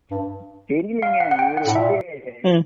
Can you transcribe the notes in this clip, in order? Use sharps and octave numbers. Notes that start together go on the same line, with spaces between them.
G2
F5
F#5
F#5
G5
F#5
A2
A#2 E5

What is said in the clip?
தெரியலைங்க. இவர் வந்துட்டு